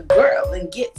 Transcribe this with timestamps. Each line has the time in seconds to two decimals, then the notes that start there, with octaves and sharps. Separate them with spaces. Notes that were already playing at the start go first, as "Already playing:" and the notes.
0.10 C#5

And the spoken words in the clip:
girl and get